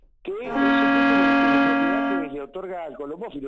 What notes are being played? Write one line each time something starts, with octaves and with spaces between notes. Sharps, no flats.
A#3 C#4